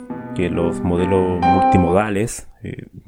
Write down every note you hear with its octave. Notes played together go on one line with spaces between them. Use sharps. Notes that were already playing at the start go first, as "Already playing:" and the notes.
Already playing: B3
B2
G3
G2
C4 G5